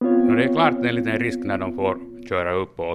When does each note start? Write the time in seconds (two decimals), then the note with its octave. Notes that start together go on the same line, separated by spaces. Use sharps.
0.01 B3 C4 F4 C#5